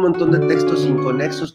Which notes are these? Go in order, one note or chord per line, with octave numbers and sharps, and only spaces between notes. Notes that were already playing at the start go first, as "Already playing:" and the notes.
F#4
D3
D5
F5
C#4
B3
C#6
F#6
G5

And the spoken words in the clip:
montón de textos inconexos